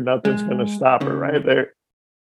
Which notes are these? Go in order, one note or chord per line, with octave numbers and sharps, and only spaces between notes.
G#3
C#3